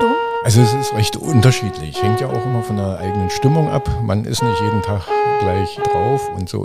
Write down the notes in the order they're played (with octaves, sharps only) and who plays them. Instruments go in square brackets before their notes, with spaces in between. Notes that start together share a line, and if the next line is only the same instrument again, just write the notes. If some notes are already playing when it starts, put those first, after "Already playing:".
Already playing: [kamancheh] A#4
G#4
F#4
F#4
F#4
G#4
A#4
G#4
G#4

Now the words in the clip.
Dom? Also es ist recht unterschiedlich. Hängt ja auch immer von der eigenen Stimmung ab. Man ist nicht jeden Tag gleich drauf und so